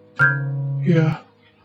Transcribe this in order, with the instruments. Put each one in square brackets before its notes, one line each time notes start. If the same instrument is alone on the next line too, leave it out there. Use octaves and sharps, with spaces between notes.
[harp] C#3 [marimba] F6 G6 G#6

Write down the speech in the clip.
Ya,